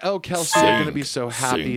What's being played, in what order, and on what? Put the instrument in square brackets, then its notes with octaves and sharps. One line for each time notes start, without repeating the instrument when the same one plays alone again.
[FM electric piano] D#5 C6 G#6 [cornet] A5